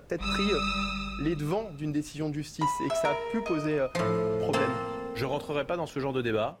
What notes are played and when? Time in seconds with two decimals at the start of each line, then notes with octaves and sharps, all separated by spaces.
0.20 G1 G3 D#6 E6
2.61 B5
2.90 E5
3.05 A#4
3.46 D#5
3.95 A2 F3
4.53 A#3 C4 A5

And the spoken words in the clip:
peut-être pris euh, les devants d'une décision de justice et que ça a pu poser problème? Je ne rentrerai pas dans ce genre de débat.